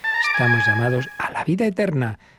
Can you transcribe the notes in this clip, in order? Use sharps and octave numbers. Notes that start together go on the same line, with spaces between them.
A5
A#5
D6
G#5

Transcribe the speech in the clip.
estamos llamados a la vida eterna,